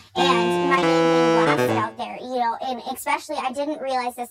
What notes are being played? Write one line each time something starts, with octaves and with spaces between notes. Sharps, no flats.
F3
F3
E3
D3
B2
A2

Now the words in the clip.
And my name being blasted out there, you know, and especially I didn't realize this